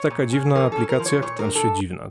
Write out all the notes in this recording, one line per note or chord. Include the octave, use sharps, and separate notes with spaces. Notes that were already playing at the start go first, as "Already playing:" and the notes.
Already playing: C#5
A#2
C#4
F2 A#4
A4
C#4
A#4
F3
C#5
A#2 C#5
A#4
D4
A4